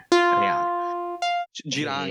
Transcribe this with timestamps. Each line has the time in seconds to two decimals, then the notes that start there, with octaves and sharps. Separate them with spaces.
0.12 F4
1.22 F5